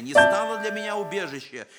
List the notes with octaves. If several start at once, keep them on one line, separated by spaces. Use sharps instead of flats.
D5 E5 A5 G6